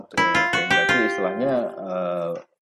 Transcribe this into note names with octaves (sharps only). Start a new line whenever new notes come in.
E4
F4
F#4
G4
F4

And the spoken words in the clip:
Oke, oke. Berarti istilahnya eh,